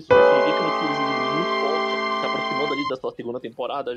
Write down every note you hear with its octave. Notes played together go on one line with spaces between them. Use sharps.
A3 C#4 D#4 G4 B4 C6